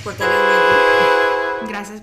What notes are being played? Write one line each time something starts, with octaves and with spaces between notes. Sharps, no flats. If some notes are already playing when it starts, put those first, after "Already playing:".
E4 F#4 G#4 B4 C5